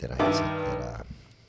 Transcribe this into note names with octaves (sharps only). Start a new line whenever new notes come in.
G2 D#3 E5 D6